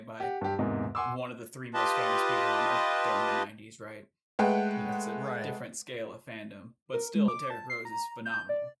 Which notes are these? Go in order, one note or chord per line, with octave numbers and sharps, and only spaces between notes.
G4 F#5
G2 G4
E2 G#2 C3 A#3 D#5
F#5 G#5 C6 D6 E6
F4 G4 B4 D#5 A5
G#3 A3 B4 F#5 G5
A#4
G#3
D6
A5
C7
A#5
G6
D5